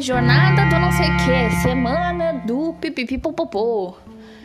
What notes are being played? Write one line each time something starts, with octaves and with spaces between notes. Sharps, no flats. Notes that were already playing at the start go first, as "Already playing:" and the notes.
C#2 F3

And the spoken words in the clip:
jornada do não sei o que, semana do pipipipopopô.